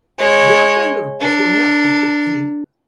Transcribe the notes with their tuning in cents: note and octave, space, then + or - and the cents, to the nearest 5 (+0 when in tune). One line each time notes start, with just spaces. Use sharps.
G#3 +0 C#5 -15
D4 +0 A#4 -40